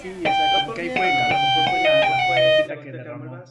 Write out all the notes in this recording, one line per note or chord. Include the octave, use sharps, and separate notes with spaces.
G5
F#5
G5
F#5
D#5
G5
F#5
D#5